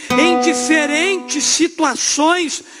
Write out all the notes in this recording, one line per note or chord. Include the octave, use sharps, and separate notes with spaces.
B3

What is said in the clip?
em diferentes situações